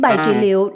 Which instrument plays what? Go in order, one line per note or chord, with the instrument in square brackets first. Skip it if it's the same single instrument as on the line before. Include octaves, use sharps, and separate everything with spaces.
[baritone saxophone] C#3
D#3
B2